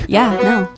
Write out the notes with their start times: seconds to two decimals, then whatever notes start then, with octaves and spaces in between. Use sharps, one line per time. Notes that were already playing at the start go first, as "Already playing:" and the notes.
0.13 D3
0.21 E3
0.30 F#3
0.38 B3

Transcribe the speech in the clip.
Yeah, no.